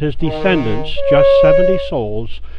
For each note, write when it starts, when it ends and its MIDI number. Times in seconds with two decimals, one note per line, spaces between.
0.21 0.85 51
0.98 1.86 73